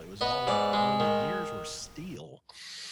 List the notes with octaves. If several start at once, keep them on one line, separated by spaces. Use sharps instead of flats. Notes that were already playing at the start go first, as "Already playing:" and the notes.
B3 D#5
G#2 D5
G#3
D#3